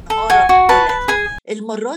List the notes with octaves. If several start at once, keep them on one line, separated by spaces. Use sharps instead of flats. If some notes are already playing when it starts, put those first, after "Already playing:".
A4
F#4 G#5
F#4
B4 A5
B4
G#4 G#5